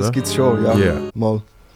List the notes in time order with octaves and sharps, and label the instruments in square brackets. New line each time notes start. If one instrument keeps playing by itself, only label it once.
[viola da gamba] G2 C#3 F3 [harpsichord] G3 [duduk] G#3
[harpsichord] D#4 A4 C#5 [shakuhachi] F#4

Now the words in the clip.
das gibt es schon, ja. Ja. Mal.